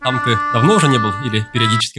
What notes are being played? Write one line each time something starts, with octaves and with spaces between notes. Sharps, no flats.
D4
E4